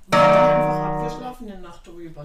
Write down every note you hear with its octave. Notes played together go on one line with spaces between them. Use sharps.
D#3 F#3 D5